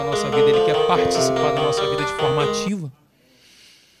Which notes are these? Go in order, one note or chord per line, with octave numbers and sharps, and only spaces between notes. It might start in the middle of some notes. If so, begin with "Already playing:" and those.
Already playing: A#3
G#3
D3
F3
D#3
F2
C3
A#3
D#3
G3
D4
D#3
G#3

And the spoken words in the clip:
a nossa vida, Ele quer participar da nossa vida de forma ativa.